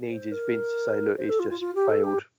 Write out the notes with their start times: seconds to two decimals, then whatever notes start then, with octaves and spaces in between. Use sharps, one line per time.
0.09 C5
0.31 A#4
1.17 C5
1.29 A4
1.39 F4
1.50 F4
1.60 F4
1.75 G4
1.89 A4
2.03 G4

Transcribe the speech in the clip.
needs is Vince to say, "Look, it's just failed.